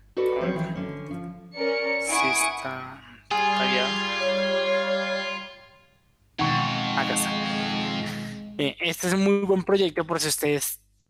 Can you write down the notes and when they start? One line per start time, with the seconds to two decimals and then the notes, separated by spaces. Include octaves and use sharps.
0.16 F#4 A4 B4 D5 D#5
0.40 F3 F#3 C4 C#4 B4 C#5
0.54 D#3 E3 F#3
0.75 D3 C#4
1.11 F3
1.55 C#4 A#4 D5 C#7
2.09 E4 F#5 G#5 C#6 D#6 D7
3.31 G3 F4 G#4 G#6 C7
4.20 C#5
6.39 F2 B2 D#3 G#3 D#4 F#5 C#6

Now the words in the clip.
A ver si está tagueado. acá está. Eh, este es un muy buen proyecto por si ustedes